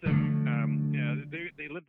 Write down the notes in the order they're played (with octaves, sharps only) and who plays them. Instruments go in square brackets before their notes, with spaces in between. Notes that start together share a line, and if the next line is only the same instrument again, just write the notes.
[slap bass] D3 F3 F#3 A3